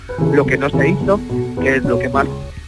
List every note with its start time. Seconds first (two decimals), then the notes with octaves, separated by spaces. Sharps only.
0.09 B4
0.18 C#3 E3
0.27 A4
0.45 F#2
0.73 C#3 E3
1.01 E2
1.29 B2
1.57 E2 B4
1.85 B2 C#5
2.14 C#2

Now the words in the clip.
lo que no se hizo, que es lo que más